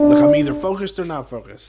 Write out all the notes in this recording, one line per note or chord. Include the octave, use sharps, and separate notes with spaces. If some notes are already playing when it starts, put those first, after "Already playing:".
Already playing: D4